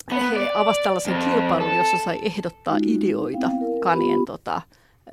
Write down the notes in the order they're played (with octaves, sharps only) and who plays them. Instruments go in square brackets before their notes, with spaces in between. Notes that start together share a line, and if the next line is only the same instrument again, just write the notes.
[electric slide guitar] B3
D5
F2
A4
[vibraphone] G#3 C#4 D#4 F4 F#4
B3 C4 E4 F5 G5
A#4
B3 F4 G4 B5